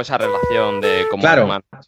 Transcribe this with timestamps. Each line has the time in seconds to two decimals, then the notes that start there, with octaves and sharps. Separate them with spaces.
0.21 C#5
0.25 B4
0.82 A4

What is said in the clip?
esa relación de como claro,